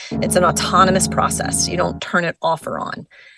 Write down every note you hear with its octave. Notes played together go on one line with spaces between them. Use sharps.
E1 D2 C#3
E1 D2 C#3
C#3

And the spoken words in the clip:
It's an autonomous process. You don't turn it off or on.